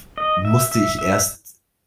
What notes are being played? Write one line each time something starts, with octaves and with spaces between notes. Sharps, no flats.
D#5
E5
E5
E5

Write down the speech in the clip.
musste ich erst